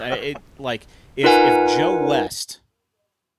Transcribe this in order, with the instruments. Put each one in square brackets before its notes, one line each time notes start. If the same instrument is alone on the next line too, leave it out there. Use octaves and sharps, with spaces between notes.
[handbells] D#4 F4 A#4 B4 F#5 G#5